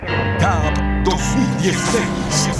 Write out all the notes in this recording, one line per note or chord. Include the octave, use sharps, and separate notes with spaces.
G2 D3 A3 E4 A#4
D3 G3 D4 G4
C3 G3 A#3 D4
E3 G3 D4 F4
D3 G3 C4 E4 A4